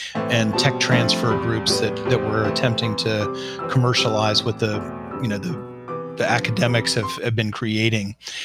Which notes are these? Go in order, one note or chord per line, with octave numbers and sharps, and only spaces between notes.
A2 E3 A3 C4
B2 G3 C4 A5
G2 F3 A3 C4
E2 C3 G3 B5
A2 G3 B3
E2 C3 G3 C4
F2 C3 E3 A3 C4
F2 E3 B3 C6
C3 G3 C4 D6
F2 E3 G3 C4 E6
F2 C3 G3 C4 E6
E6
D6
E6
A2 E3 B3
E2 B2 A3 C4
F2 D3 G3 B3 E6
B2 B3
C3 E3 B3 D6
G2 F3 B3
F2 C3 E3
C6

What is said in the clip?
and tech transfer groups that that were attempting to commercialize what the, you know, the the academics have, have been creating.